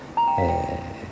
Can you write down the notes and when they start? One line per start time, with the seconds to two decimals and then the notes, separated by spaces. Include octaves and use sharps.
0.17 A#5
0.28 G5
0.38 F5
0.49 G5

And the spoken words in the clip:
え